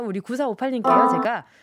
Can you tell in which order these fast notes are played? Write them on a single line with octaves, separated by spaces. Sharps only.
C4 A3 B3